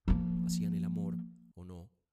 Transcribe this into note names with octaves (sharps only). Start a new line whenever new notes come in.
F3 A#3